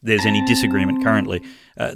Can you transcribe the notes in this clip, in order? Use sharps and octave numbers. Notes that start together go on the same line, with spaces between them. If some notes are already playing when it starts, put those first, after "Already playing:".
C4 A5 A#5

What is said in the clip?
there's any disagreement currently. Uh,